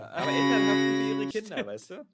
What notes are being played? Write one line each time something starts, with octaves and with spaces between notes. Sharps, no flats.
C#3 C#4 F#4 B5 A#6